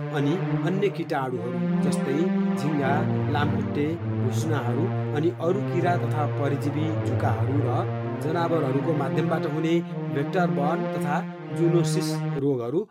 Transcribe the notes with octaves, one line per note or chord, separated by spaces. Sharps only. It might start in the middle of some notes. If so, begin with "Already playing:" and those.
Already playing: D3
D#3
F3
G3
G3
F3
A#2
G2
A2
A#2
C3
A#2
A#2
A2
G2
A#2
C3
D#3
F3
D#3
F3
F3
D#3
D#3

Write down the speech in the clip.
अनि अन्य किटाणुहरू जस्तै झिङ्गा लामखुट्टे भुसुनाहरू अनि अरू किरा तथा परजीवी जुकाहरू र जनावरहरूको माध्यमबाट हुने भेक्टर बर्न तथा जुनोसिस रोगहरू